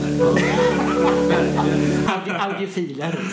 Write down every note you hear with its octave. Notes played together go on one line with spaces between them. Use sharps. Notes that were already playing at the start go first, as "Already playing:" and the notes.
Already playing: D2 D3 F#3
B4
B4
B4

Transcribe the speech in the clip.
Ja, verkligen. Alge- Algefiler.